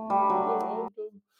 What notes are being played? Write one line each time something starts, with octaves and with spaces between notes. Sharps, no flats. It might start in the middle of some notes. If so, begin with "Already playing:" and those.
Already playing: A3
G3
F#3